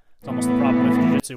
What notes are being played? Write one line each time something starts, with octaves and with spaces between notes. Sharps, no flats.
A2 E3 B3